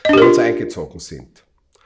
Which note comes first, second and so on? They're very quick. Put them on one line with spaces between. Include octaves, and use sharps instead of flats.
D#5 D4 G4 A#4 F4